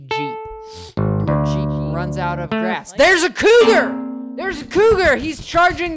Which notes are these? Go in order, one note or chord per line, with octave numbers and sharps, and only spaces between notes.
A4
G#1
D2
A3
A#3 C4 G#4 D5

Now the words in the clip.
Jeep. Your Jeep runs out of grass. There's a cougar! There's a cougar! He's charging